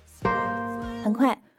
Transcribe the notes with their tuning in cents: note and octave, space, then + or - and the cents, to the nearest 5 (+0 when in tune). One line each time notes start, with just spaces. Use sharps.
A#3 +0 C5 +0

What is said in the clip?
很快，